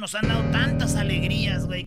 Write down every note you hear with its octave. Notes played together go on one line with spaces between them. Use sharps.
D#1 F#2 C#3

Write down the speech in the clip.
nos han dado tantas alegrías, güey,